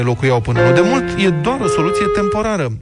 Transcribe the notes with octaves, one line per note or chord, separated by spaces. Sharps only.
F3 F4 C5
G#4